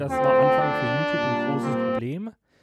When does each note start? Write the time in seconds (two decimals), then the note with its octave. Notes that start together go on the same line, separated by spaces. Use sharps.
0.09 D2 D3 F3 C4
0.61 D4
1.12 A#2 G3 A#3
1.63 C4